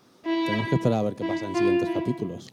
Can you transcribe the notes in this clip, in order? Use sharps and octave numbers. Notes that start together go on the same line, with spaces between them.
E4
E4
F4
E4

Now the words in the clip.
tenemos que esperar a ver qué pasa en siguientes capítulos.